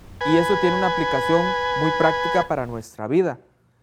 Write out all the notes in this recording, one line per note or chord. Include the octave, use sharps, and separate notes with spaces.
B4 G#5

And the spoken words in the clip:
Y eso tiene una aplicación muy práctica para nuestra vida.